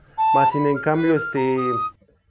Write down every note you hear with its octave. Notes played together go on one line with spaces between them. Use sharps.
A5
B5
F6
B4
F6
A#5
D#6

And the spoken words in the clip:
Más sin en cambio, este,